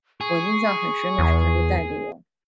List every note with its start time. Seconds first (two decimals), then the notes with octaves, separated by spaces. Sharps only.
0.21 G#4 C#6
1.19 E2